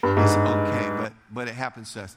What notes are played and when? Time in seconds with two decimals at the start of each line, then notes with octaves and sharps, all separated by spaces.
0.03 G2
0.17 G#2